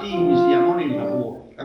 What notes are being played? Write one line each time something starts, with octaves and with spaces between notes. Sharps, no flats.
E2 C3 F3 F4
A2 G3 D4